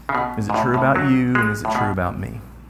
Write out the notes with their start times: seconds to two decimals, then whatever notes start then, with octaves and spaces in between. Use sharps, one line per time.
0.09 C#3
0.15 B2
0.50 G#2
0.54 A2
0.74 A2
0.95 F#3
1.35 G#3
1.65 A2
1.75 B2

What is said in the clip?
Is it true about you? And is it true about me?